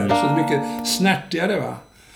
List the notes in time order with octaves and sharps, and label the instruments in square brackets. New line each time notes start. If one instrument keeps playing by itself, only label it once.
[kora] A#3 D4 A#4